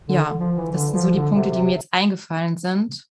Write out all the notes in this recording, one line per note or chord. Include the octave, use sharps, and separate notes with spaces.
D3
F3
E3
D3
F3
D3
C3
C3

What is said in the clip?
Ja, das sind so die Punkte, die mir jetzt eingefallen sind.